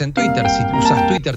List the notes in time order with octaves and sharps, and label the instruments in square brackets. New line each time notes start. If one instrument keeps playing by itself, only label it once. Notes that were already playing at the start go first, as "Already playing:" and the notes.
[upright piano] C3 G3 A#3 [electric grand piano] F5
[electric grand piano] G5
[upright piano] C3 G3 A#3 [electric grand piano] A#5
[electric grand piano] A5
G5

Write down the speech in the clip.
en Twitter, si usás Twitter